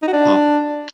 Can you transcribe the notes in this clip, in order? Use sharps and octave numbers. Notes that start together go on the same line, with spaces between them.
D#4
F#4
D4